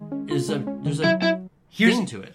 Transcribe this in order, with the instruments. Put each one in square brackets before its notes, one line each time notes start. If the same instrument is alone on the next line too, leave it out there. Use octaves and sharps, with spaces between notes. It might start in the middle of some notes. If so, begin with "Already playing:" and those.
Already playing: [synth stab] D#3 G#3
C#4
F4
G#3
C#4
D#3
[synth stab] F#3 [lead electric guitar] E4
[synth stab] F#3 [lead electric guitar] E4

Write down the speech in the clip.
is a there's a here's, thing to it.